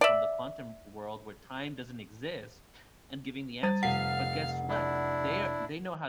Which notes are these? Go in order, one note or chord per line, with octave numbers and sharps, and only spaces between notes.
D5 E5
G3 A6 D#7
F1 F5 F#5 F6 C7
D4 E4